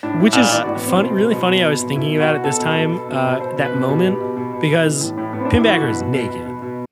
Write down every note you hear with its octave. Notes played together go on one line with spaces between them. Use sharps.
A2 D4
A2 E4
A2 D5
E3 D5
A2 F#4
B3
A2 C4
B2
B2
B2
B2
B2
B2
B2 E4
B2
F#4
B2
B2 A4
B2
B2
B2
B2
B2
B2 C5
B2
B4
B2
B2 G4
B2
B2
B2
B2
B2
E3
A2
A2
A2 B3
C4
A2 D4
E4
E3 F#4
B2 B4
B2
B2
B2
B2
B2